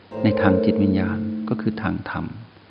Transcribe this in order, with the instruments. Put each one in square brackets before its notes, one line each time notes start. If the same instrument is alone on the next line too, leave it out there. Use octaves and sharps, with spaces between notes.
[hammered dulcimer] A2 D#3 C5 A#5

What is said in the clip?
ในทางจิตวิญญาณก็คือทางธรรม